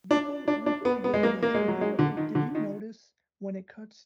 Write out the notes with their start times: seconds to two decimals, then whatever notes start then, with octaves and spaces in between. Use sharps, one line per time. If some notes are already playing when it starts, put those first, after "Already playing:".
0.11 D4
0.48 D4
0.66 D4
0.85 B3
1.04 B3
1.14 G#3
1.23 A#3
1.43 A#3
1.54 G#3
1.68 F#3
1.81 G#3
1.99 D3
2.17 D#3
2.35 D3
2.55 D#3